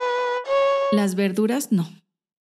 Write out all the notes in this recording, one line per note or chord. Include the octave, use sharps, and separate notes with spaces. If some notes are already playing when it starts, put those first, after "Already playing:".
Already playing: B4
C#5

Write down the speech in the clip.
Las verduras no.